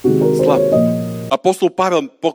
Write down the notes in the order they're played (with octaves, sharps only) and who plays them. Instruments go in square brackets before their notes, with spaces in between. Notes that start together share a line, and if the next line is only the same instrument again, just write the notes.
[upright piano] C3 D#3 G#3 F#4
A#4
C5
C#5
A#2 F3 A#3 D#5